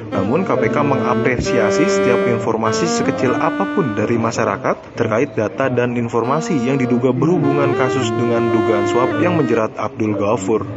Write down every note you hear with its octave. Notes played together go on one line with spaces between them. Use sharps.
C4
A#3
A3
G3
A3
A#3
C4
D4
A#3
F4
G4
F4
D4
D#4